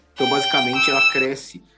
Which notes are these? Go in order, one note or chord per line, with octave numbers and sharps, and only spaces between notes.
G5
E6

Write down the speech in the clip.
Então, basicamente, ela cresce